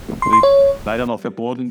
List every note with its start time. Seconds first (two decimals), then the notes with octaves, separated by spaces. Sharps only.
0.22 C6
0.33 C6
0.43 C#5